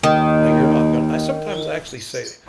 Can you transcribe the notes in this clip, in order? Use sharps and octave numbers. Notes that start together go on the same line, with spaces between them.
D#2 D#3